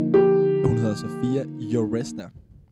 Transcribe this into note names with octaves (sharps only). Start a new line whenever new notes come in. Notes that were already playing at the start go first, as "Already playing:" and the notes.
Already playing: D3 F3 A#3 D#4
G4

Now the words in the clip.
Hun hedder Sofia Uresta.